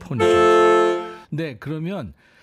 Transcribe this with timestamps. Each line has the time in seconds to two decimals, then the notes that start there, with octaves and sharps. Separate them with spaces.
0.19 F3 A3 A4